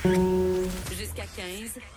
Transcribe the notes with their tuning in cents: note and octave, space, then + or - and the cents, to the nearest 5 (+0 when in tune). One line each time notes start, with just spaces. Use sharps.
F#3 -5